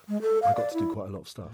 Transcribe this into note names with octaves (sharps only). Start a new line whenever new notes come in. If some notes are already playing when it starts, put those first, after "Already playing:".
G#3
A4
F5
D5
E4